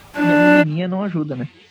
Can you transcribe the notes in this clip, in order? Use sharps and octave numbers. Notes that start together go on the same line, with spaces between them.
D4